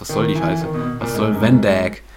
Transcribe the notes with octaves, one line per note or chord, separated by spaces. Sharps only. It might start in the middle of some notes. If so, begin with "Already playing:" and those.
D#3
E3
D#3
B2
A#2
G#2
F#2
G#2
G#2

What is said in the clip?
Was soll die Scheiße? Was soll Vandag?